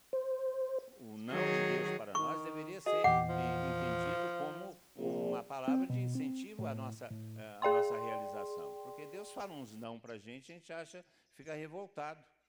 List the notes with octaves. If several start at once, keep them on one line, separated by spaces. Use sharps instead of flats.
C5
D#3 F#3 G#4
D#3 C#6
F#4 G#4 D#5
E2 A#2 E3 G4 F#5
F3
A#1
C4
B2
C4
A2
A2
G#4 D5 G5 C6